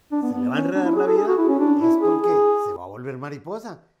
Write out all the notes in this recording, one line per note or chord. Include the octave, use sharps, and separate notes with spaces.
D4
B3
B3
C#4
D4
E4
G#4
A4
G#4
F#4
E4
C#4
D4
E4
G#4
G#4